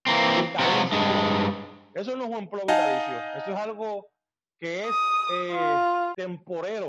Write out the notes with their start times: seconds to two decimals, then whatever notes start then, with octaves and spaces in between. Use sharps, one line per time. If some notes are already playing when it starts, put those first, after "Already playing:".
0.07 E3 A#3 C4
0.59 C3 F3 F#3 B3 F#4
0.92 G2 G#3
2.68 D#4 D#5 F5 F#5 G#5 A5
4.86 D#6
5.52 F4